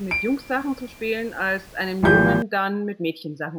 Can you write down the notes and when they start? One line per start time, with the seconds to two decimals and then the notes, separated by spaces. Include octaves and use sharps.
0.11 D7
2.03 G#1 E3 F3 G4 G6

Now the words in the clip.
mit Jungssachen zu spielen, als einem Jungen dann mit Mädchensachen.